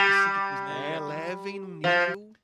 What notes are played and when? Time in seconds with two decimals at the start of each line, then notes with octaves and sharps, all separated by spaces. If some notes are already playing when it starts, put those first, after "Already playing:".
Already playing: G3
1.84 F3